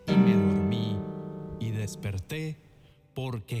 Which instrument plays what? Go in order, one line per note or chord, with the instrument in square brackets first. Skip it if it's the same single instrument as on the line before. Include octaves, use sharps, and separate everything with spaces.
[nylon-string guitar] D#3 F#3 G3 A3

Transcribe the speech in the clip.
y me dormí y desperté porque